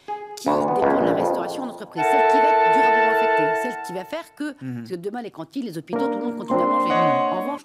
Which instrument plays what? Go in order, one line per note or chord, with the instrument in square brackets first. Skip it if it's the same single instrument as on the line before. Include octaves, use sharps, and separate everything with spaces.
[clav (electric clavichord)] G#4
D2
B3
C#2
A#1
F2
[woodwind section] E4 A4 A#4 F#5 A5
[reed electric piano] A#3 D4 A#4
[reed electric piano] A#3 C4 D4 [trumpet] C6
[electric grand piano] C#5 D#5 F#5